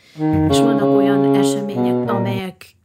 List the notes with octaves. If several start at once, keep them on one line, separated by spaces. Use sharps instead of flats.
D#3
C#3
C#3
B2
A#2